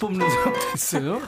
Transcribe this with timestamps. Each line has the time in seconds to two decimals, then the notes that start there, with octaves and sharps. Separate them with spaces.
0.19 B2 B3 D4 B4
0.54 C5